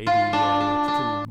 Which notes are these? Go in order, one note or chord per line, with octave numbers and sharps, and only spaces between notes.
F4
D4
D4
D4